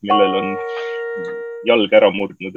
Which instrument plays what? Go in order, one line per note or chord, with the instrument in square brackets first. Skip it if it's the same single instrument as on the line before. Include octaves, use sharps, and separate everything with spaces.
[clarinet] A#4 [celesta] C#5 F#5 C#6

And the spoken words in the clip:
millel on jalg ära murdnud,